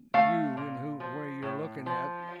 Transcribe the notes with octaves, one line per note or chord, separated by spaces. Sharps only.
A3 F5
A#2
F3
A2
F3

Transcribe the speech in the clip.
you and who where you're looking at